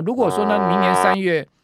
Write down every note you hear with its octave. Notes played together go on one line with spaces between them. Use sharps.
F#2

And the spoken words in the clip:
如果说呢，明年三月